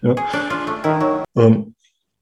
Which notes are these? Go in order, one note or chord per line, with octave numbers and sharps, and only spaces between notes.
G#4
D4
F4
A3
D#3 E4
F#3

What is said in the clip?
Ja? Ähm,